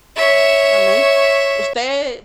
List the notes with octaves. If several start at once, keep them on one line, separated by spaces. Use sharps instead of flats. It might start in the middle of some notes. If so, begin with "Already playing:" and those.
C#5 E5